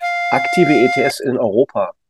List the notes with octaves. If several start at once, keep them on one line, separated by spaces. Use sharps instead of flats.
F5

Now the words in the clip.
Aktive ETFs in Europa